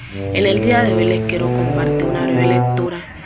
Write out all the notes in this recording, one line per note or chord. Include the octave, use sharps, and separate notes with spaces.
G2
A2
B2
D3
C3
B2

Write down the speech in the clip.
En el día de hoy les quiero compartir una breve lectura